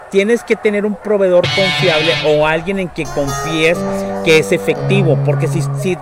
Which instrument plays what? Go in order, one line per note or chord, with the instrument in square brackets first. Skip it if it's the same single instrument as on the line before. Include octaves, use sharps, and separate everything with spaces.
[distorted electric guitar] D3 F#5
[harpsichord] F4
G#4 F5 A#5
G2
C#2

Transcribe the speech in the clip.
tienes que tener un proveedor confiable o alguien en que confíes es. que es efectivo, porque si, si